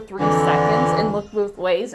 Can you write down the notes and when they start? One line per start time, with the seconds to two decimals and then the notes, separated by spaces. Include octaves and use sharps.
0.19 F2 D3 E3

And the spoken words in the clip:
three seconds and look both ways